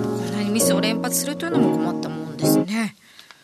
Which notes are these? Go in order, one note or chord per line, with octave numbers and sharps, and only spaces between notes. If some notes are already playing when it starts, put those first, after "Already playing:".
Already playing: A#2 G#3 C#4 F#4
F3 C4 D#4 A#4 C#5
D#3 A#3 C#4 F#4 A#4
D#3 G#3 C4